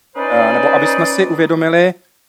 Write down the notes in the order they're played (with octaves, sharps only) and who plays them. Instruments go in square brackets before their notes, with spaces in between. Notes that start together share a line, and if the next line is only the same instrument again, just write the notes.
[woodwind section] C#4 D#4 B4 C5 D5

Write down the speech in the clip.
eh, nebo aby jsme si uvědomili,